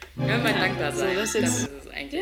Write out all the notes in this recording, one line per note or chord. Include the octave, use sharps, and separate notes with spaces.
D#2 C3 C4 D5 G#5
F4
A5 E6 F6 G#6 A#6 B6
A2 B3 A5 G#6 A6